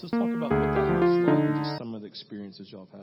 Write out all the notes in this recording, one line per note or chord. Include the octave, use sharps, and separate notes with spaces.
A#3
D2 G#4
G4
F3
F4
D3 D#4